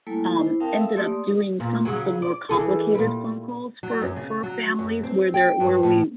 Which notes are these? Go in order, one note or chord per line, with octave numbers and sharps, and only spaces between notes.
G3 A3 A#3 E4 A4 G#5
E4 C5
C4 A#4 F5 G5 A5 D#6
A4 E5 E6
A3 A#3 G4 D5 C6 D#6
D#6
A#2
C#3 F#3
D5
E3 G#4 A4
A#2 G3
F#3
F#2
C#3
F#3
F#2
C4
G5
G2
A2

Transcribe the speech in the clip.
um, ended up doing some of the more complicated phone calls for, for families where there where we